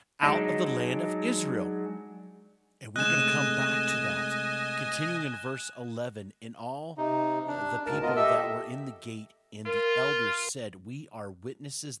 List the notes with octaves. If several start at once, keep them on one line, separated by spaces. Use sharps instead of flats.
F#3 G#3 D4 D#4
C3 G#3 A3 D#5 G#5 F#6 E7
C3 D#4
D4
D2 G#2 A#4 A5
B3 F4 A#4 D#5
G4 A4 D#5 E5 E6
F4 A#4